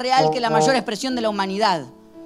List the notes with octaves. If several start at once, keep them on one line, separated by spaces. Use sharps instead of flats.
D#3
D#3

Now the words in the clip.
real que la mayor expresión de la humanidad.